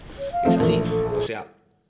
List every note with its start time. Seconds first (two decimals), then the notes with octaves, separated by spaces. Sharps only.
0.18 C#5
0.32 F5
0.45 F3 A3 C4
0.60 A#1 E3 A3 A#4
0.89 A4
1.09 G#4